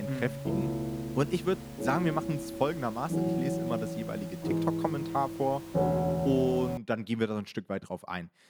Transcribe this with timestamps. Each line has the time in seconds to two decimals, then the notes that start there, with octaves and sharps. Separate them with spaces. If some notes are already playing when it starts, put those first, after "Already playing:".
Already playing: C#3 C#4
0.45 C#2 B2 A3 E4
1.78 B1 A2 G#3 C#4 G#4
3.10 A1 A2 F#3 C#4 G#4
4.42 G#2 E3 G#3
5.74 E1 D2 D3 G#3 C#4